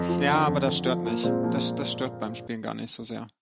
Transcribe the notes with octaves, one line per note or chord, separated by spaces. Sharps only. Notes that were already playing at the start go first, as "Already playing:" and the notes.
Already playing: F2
F3
D3
F2
F2
F3
F3 A#3
A#2 G#3 C4
F3 A#3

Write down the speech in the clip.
Ja, aber das stört nicht. Das, das stört beim Spielen gar nicht so sehr.